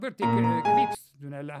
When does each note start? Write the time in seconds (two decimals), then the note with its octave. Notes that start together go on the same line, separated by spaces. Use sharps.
0.22 A#2 A#5
0.44 A#5
0.65 G#3 G#5